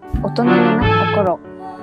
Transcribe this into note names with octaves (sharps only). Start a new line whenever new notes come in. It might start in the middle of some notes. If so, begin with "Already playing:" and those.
D3 B3
F3 F#3 D4
G#2 E3 A4 G#5